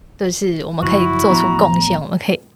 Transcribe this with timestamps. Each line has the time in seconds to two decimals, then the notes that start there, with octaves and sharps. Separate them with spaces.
0.82 F#1 F3 E4 F#4
1.30 A1 F3 B3 A#5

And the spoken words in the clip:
就是我们可以做出贡献，我们可以